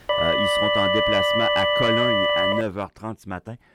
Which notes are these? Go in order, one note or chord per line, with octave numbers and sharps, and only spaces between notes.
D5 B5